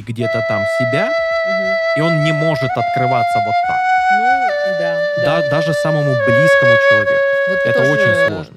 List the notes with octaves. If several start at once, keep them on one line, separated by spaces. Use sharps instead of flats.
E5
F#5
F5
F#5
D5
C#5
C#5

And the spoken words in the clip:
где-то там себя, Мгм. и он не может открываться вот так. Ну, да, Да. да. даже самому близкому человеку. Вот это тоже, очень сложно.